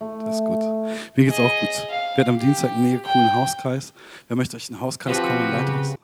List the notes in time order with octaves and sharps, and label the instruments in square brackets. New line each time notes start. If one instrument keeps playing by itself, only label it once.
[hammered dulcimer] A3
[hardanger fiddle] G#4 D#5
F5
G4
G5
[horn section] F3 [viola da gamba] C4 F#4 B4 [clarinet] G4
[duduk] C#3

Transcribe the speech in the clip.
Das ist gut. Mir geht's auch gut. Wir hatten am Dienstag einen mega coolen Hauskreis. Wer möchte euch in den Hauskreis kommen im Leithaus?